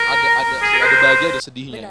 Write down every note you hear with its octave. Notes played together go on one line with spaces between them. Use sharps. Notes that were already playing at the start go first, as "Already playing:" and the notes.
Already playing: A#4
G#4
A#4
C5